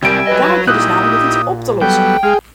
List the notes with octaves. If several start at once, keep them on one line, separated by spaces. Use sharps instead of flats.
C3 G3 C4 A#4 E5 G#5 D7
F#3 B4 D#5
F#3
A#2 D#4 E4 G4 D#6 F#6
F#3 G3 B3 A4 G5
G#3 G#4 F5